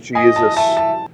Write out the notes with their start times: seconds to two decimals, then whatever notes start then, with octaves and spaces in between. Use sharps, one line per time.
0.15 D#5 G#5
0.36 A5
0.56 E5 A5
0.77 A5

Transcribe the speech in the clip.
Jesus,